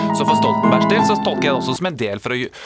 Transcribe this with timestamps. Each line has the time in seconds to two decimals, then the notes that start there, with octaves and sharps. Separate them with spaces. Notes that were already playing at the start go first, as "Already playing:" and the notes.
Already playing: A2 E3 G#3 B5
0.10 A#5
0.27 A2 A#5
0.45 B5
0.63 E3 G#3 C6
0.81 B5
0.99 C#2 A5
1.34 C3 F3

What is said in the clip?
Så for Stoltenbergs del så tolker jeg det også som en del for å